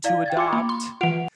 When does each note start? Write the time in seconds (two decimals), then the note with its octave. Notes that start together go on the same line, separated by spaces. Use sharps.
0.04 E4 D5 F5
0.26 G5 G#6 A6
0.37 F4 C6 D6 C#7
0.53 A#3 B5
0.69 C6
1.01 E3 F4 F#5 D7 F7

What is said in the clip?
to adopt?